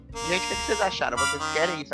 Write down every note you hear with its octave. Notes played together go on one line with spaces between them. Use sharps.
A#3
F5 B5 D6
D#3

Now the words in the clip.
Gente, o que, é que vocês acharam? Vocês querem isso